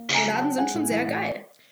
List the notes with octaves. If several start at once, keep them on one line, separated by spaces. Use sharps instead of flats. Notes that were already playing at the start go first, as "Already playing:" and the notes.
Already playing: A#3
C#3
G#5 A#5
F#3
G5 A5
C#4
G#3 F#5 G#5
A2
E3
A2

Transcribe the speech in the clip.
Rouladen sind schon sehr geil.